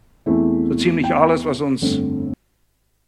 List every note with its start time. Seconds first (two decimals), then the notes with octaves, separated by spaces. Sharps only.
0.26 E2 E3 A3 C4 E4
1.04 G5
1.81 G1 F2 D3 A3 C4